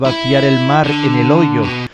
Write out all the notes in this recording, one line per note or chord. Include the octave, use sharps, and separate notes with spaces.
E4
D3
B2